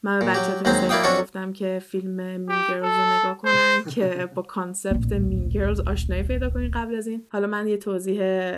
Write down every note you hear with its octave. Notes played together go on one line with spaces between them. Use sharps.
A#2
F#3 G4
D#2 F#3 G#3 C4 C5 A#5
A#3 E4 D5 F5 G5 D#6
F2 C#4 D4 F#4 A4 C#5
G4
A4
C5
D1 A#1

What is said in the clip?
من به بچه تو اینستاگرام گفتم که فیلم Mean Girls رو نگاه کنن که با concept Mean Girls آشنایی پیدا کنین قبل از این. حالا من یه توضیح